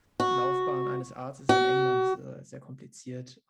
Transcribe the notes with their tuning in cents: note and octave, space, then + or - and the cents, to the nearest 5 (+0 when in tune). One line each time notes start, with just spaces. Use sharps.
F#4 -5
F#4 +35